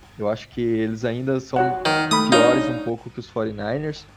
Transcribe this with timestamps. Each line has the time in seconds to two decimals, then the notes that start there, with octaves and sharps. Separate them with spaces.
1.56 F#4 C#5 F#5
1.85 D#3
2.11 A3 B5 D#6
2.32 D4 D#4 C#5 F5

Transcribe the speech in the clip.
eu acho que eles ainda são piores um pouco que os 49ers.